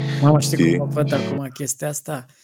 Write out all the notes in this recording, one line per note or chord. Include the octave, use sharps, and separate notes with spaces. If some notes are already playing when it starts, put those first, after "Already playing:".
Already playing: C#3 E3 A3
A2 F#3 A3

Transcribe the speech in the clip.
Mamă, știi, știi? cum o văd acum chestia asta?